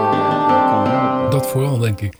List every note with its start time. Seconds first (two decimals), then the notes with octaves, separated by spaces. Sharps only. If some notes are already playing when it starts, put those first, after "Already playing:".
Already playing: A3 G4
0.12 D#3 D4
0.31 D4
0.49 G3 C4
0.86 C3 C4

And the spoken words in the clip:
kan helpen. Dat vooral, denk ik.